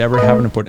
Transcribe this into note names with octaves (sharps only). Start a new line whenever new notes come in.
A3 B4 D#5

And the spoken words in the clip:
ever having to put